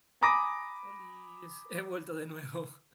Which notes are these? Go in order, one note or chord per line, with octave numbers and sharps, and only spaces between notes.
G#5 A#5 B5 D6 D#6 A#6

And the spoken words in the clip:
Olis, he vuelto de nuevo.